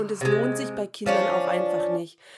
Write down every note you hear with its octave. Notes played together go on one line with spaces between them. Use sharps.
C3 G#3
F3 C#4 D4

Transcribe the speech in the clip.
und es lohnt sich bei Kindern auch einfach nicht.